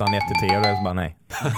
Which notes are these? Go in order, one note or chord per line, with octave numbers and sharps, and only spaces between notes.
A5
G#5
A5
G#5
F#5